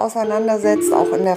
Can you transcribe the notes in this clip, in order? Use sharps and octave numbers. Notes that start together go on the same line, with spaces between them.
A4
D#4
F4
G4
A4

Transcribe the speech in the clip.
auseinandersetzt, auch in der